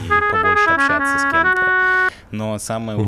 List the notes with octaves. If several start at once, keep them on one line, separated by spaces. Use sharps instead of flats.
G#4
G#4
A4
G#4
G#4
E4
C#4
D4
C#4
E4
F#4
F#4